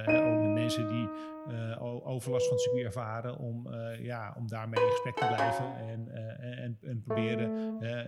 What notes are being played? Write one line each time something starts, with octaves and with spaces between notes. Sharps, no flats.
D#4 D#7
B4
B4
A4 F#5
C#3 F#3
A3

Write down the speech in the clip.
ook met mensen die overlast van het circuit ervaren... om, ja, om daarmee in gesprek te blijven. En, en, en proberen